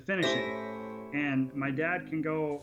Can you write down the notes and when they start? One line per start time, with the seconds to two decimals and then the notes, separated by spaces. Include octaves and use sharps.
0.23 A2 C#4 E4 G4 C5 A#6
1.56 G#1